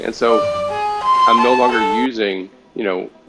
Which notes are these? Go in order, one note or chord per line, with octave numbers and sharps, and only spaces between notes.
D5
G#4
C6
A5
A4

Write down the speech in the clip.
And so mm-hmm. I'm no longer using, you know,